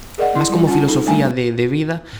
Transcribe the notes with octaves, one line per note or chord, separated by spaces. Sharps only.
G#4 A#4 D5 D#5 F#5
E4 C6
G3 F4
C#4 F4 F#5 A5
D#4 A4
G3 A3 D4 G5 G#5